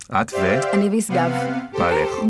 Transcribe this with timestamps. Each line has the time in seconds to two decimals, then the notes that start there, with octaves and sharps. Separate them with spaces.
0.32 G4 C5 D5 E5 F5 G5
1.09 C3 B3 F5 F#5
1.72 G4 A4 C5